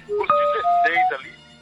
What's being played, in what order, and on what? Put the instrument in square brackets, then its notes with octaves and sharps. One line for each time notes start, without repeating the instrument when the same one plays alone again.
[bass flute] G#4
[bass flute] D5 [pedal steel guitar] D#6
[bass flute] F5
F#5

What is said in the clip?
os 16 ali,